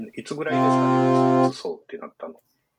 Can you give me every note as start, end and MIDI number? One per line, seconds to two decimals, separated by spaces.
0.50 1.45 48
0.50 1.45 60
0.50 1.45 65